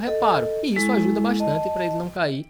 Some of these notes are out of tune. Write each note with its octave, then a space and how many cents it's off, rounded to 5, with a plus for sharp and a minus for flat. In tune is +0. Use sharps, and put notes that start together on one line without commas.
A4 +10 D#5 +0
G#3 +5 E4 +0 A4 -30
D#5 +0 A5 +0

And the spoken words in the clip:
reparo. E isso ajuda bastante para ele não cair